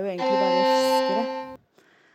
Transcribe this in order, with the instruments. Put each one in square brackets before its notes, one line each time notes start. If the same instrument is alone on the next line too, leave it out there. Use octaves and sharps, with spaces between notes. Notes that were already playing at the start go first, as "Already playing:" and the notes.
[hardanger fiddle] C4 [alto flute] A5